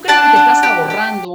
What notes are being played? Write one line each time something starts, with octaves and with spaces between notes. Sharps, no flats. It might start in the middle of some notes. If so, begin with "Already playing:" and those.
D4 F#5 A5
D4
G4
G4